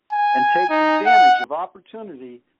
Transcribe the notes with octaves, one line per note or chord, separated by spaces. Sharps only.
G#5
D#4
F#5